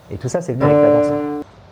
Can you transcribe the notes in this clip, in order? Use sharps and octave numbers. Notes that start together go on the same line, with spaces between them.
D3 D5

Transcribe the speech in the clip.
Et tout ça, c'est venu avec la danse.